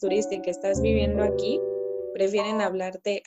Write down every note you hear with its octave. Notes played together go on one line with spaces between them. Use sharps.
D4 E4 C#5 F#5
D#2 C3 A3 C#4 C5
F#4 G4 B4 D5
D#5 A5 C6 C#6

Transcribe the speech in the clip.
turista y que estás viviendo aquí, prefieren hablarte